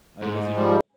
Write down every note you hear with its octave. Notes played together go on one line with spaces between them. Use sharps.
G#2
F3 G3 G#3